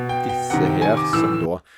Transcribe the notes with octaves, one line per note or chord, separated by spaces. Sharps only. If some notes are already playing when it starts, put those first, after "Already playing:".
Already playing: B2
G5
G5
C3 D#3 F#5
G5
G#5
D6
A2 E3 E6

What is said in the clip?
disse her som da